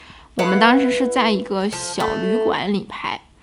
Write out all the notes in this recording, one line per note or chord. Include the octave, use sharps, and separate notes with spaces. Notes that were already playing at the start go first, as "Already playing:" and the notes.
E4 B4 F5 F#5
F3
A3